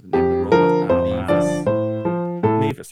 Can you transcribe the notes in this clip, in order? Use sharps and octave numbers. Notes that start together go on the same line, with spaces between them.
F2 G4
D3 F3 A#4
F2 C5
D3 F3 D5
A2 C5
F3
A2 A4